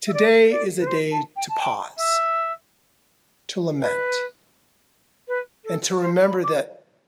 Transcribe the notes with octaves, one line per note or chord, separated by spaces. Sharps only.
E5
D5
D5
B4
C5
A5
G5
A5
G5
E5
B4
B4
A4
C5
B5
D6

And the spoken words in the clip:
Today is a day to pause, to lament, and to remember that